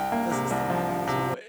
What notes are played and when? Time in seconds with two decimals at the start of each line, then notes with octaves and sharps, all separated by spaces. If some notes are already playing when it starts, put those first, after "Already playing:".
Already playing: C2 G5
0.12 A#3
0.31 C3
0.50 C2
0.70 F3
0.89 F3
1.07 C3